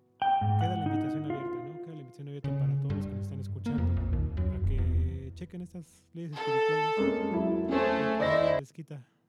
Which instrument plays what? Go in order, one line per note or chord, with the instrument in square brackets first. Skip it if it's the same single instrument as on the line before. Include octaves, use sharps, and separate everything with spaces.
[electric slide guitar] G5
G#2
F#5
D#4
F4
[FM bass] C#3
G2
A#3
F2
A#1
D#2
F#2
D#1
E2
[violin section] A4
[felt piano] G#3 A#3 C#4
F#3 E4
[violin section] A3 G#4 [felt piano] C#4 C5
[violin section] E4 C5 [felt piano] D5 D#5 A#6